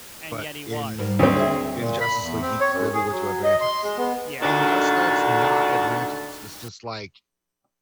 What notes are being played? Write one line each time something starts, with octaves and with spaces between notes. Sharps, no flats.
G#2 G3 A#3
D2 C4
G#4 E5
A#2
B5
E2
C4
C#5
F#2
G#4
F#3
D#5
C6
G#3
B3
D2 A#2 D3 D#3 D4 F#4